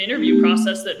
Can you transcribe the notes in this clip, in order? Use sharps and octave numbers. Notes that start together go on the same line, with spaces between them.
D#4
B3
G4
A3